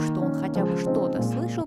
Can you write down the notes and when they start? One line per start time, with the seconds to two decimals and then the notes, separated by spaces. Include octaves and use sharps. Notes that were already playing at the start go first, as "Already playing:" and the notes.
Already playing: D#3 A#3
0.22 C#4
0.54 C#3 F3 G#3
0.86 C4 D#4
1.18 A#2 G#3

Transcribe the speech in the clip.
что он хотя бы что-то слышал